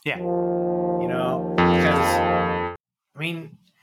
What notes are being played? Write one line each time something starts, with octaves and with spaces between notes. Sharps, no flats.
D#2 F3
F2